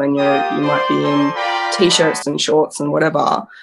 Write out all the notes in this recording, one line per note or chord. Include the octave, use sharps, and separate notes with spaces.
A#3 F4 G4 G5 D#6
C5 D5 C6
A4 C5 D5 G#5 A#5 C6
F4 A#4 D5 G5 B5
G#3 C#4 D#5 F#5 A5 B5